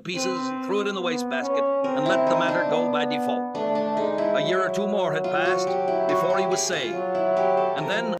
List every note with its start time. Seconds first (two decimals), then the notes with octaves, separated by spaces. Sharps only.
0.15 C4 B4
1.00 B3
1.42 C#4
1.84 C4 A#4
2.06 E4
2.27 D#4
2.48 D4
2.69 B3
3.55 A3 D4
3.75 D4
3.97 G#3 D#4
4.18 E4
4.39 F#3
5.24 F4
5.45 F#4
5.67 G4
5.88 E4
6.09 F#4
6.30 G4
6.51 G#4
6.73 F4
6.93 F#3
7.15 E4
7.37 G4
7.57 A4
7.78 F3 A#4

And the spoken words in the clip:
pieces and threw it in the wastebasket and let the matter go by default. A year or two more had passed before he was saved. And then,